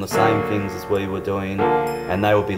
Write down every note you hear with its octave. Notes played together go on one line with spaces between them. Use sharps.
D2 D3 F#3 A#3
D3 F3 A#3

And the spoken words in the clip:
the same things as we were doing, and they will be